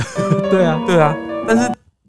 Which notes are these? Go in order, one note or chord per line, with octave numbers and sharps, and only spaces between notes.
G3 D5
C#5
A#3
B4
E4 C#5
D5
A#2
F#5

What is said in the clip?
对啊，对啊，但是